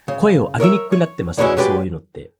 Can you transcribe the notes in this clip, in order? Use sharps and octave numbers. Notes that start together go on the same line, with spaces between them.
C#3
A#4 C#5 D#5 E5
C#5
D3 E3 F#3 G#3 C#4 E4
F#3 G#3 G4 B4 D5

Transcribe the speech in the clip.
声を上げにくくなってますよね、そういうのって。